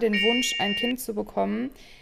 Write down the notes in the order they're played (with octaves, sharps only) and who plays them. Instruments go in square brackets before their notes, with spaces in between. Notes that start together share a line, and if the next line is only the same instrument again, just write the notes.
[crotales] A#6 C#7 D7 F7